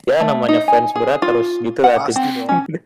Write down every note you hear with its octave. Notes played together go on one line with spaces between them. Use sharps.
A3
D#4
G#5
G#4
F4
F#5
C4
C#4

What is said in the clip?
Ya namanya fans berat harus gitu lah. Tim. Pasti dong.